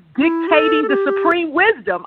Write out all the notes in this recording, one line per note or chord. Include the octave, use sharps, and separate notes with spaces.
E4
G4
A4
A4
G4
G4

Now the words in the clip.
dictating the supreme wisdom.